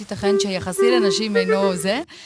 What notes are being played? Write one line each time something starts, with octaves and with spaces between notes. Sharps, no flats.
G4
G4
F4
G4
A#4
A4
G4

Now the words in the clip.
ייתכן שיחסי לנשים אינו זה,